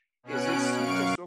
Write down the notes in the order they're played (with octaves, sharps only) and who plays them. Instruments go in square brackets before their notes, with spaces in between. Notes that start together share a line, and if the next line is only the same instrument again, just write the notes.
[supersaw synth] B2 C#4 F#6 D7
F#2 F5 C#6 D7